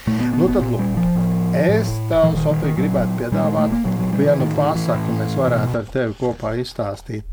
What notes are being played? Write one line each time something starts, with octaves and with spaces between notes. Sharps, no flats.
A#2 A3
B3
B3
B3
A#2
G3
F3
A2
A2
A#2 E3
D#3
D#3
D#3
A#2 F#3
A#2 G3
G#3
A3
A#3
A#2 F#3
F#3
G3
E3
A2 D#3
D#3
E3
A2
B2